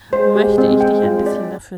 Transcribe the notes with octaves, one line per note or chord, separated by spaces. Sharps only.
G#3 C5
G4
C4
G5
F4
D5